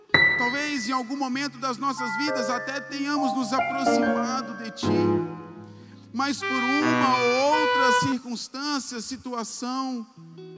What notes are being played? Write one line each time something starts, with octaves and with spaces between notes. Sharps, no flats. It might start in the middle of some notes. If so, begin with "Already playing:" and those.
B6
C6
A5 F6 B6
G#4 C5 D#5 D6 G6
A6
D4
D#5 F5 G5 C6
F5 D7
A#3 D4 F5
C#5 G6
G#2 E3 F3
G4
B2
D6
B4